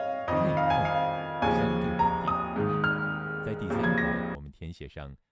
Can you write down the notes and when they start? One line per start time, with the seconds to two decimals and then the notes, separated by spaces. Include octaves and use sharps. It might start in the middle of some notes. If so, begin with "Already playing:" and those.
Already playing: C#5 D#5 F5
0.28 F2 D#3 D#5
0.57 F5
0.70 G#5
0.85 F5
1.42 D#2 C#3 F3 G#5
1.99 A#5
2.27 D#6
2.56 G#2 D#3
2.84 F6
3.70 D#2 C#3 F3
3.84 G#6
3.98 A#6